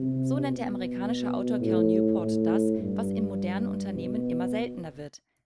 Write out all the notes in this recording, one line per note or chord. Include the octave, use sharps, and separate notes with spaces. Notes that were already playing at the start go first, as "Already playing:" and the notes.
Already playing: C3
B2
A2
A2
G2
B2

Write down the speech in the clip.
So nennt der amerikanische Autor Cal Newport das, was im modernen Unternehmen immer seltener wird.